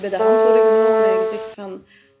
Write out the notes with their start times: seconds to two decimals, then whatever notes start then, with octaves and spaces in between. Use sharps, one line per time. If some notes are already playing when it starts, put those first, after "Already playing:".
0.20 A3